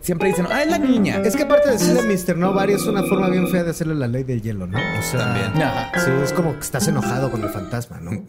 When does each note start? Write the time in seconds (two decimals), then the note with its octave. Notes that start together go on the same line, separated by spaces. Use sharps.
0.20 G#4
0.33 B4
0.50 E5
0.69 G2
0.83 C4
0.96 G2
1.14 G3
1.34 C#4
1.50 D5
1.68 G#2
1.80 F3
1.98 C#5
2.44 D#3 F3 B3 C#4 D6 D#6
4.74 E1 A6 A#6 C#7 G7
5.14 F6
5.54 F3 C4 C#4 G5 A#5
5.94 F#2 F3 E4 C5 F6 G6 G#6 B6
6.28 D3
6.80 G3 G#3 G6
7.02 E4 F4 G4 E5
7.43 D#4 E4